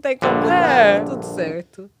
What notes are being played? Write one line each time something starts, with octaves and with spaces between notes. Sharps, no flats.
A#1 G2 D3